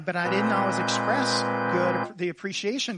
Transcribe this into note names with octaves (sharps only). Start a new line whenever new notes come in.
A#2 G#3 C4 B4 G6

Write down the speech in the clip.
but I didn't always express good, the appreciation